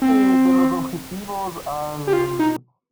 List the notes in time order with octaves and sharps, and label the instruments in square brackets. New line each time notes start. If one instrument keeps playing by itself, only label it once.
[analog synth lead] C4
G4
F4
D#4